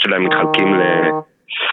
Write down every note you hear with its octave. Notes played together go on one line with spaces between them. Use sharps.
D#3